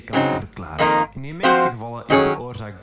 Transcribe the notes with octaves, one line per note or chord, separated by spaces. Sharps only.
C#3 F#3 C4 D#4
F2 D#3 A#3 D#4 A#4
F3 C4 F#4 C5 F5
D#3 F#3 C#4 G#4 C#5